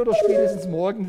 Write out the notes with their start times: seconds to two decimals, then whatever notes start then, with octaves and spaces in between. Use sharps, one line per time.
0.12 E5
0.17 D#5
0.23 G#4
0.28 G4
0.34 C#5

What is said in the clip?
oder spätestens morgen